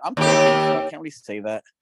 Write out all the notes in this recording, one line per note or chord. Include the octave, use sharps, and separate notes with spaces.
D#2 G4